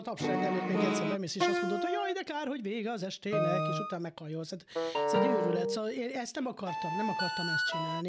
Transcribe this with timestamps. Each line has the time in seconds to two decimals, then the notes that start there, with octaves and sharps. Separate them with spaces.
0.20 D3 D#3 F#3 B3 F#4 A4
0.75 G#3 D#4 E4 A4
1.40 F4
3.32 D#3 D#4 D#6
4.76 E3
4.95 D3 A#5
5.14 G3 A#4
6.66 A5
7.19 F#6
7.68 E5 B5